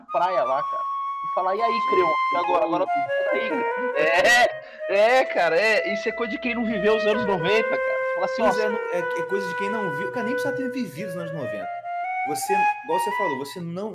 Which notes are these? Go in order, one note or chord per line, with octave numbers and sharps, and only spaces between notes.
D#6
D6
D6
C#6
C6
G#5
F5
C#5
C5
A#4
B4
C#5
C5
D#5
D#5
E5
D#5
B4
A#4
B4
C5
B4
A#4
B4
B4
B4
C#5
D5
C#5
D5
D#5
F5
F5
F#5
G5
G5
G#5
A#5
B5